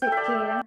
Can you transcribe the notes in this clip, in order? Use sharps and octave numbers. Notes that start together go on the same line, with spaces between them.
G5
A4
E5
D5